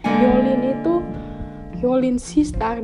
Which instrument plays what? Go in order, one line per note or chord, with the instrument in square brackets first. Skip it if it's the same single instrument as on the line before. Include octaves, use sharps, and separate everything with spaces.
[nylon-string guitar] D3 G#3 A#3 F#5 G#5